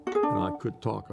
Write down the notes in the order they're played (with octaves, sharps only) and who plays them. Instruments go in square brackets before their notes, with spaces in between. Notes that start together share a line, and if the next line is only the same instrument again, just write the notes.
[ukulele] F#4
G#4
D4